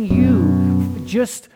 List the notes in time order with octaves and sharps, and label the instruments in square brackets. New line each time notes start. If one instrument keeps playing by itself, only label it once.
[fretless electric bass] F#2 B2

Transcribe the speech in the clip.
you just